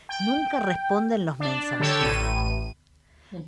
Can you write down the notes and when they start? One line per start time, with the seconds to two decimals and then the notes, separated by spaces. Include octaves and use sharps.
0.09 G5
1.40 D4
1.80 D3 G4 A4 C#5 E6
2.03 A1 A2 D#7